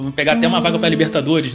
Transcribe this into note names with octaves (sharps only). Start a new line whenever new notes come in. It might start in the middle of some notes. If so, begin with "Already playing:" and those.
A#3
A3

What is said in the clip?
não pegar até uma vaga para Libertadores,